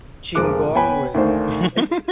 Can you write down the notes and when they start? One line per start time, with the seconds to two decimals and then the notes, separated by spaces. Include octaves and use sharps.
0.35 F1 F3 G#3 A#4 D6 F#6
0.75 B3 C#5 G5 G#5 B5
1.14 D2 D#3 A3 D4 C5 F5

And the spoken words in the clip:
Chingón, güey. Es-